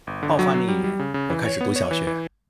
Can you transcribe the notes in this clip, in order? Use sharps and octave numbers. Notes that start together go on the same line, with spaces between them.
G1
D3
F#3
F#3
G3
G3
C#3
C#3
E3
C#5
B3
C#5
E3
E3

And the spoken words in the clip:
爆发那一年，我开始读小学，